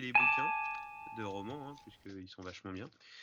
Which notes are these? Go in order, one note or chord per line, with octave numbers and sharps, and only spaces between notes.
G#5 A5 D6